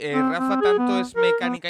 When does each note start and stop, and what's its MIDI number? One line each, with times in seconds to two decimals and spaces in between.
0.14 0.30 60
0.39 0.61 60
0.61 0.78 68
0.78 1.03 59
1.17 1.36 70
1.42 1.54 59